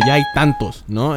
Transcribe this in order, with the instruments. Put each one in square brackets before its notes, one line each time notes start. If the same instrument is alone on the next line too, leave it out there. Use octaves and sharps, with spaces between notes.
[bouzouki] G#5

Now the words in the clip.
Ya hay tantos, ¿no?